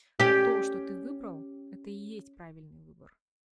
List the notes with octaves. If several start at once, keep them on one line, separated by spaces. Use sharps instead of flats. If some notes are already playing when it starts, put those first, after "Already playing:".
C#4 G4